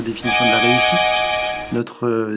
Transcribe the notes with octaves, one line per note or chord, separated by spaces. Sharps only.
D#5 F#5 G#5 D6 G#6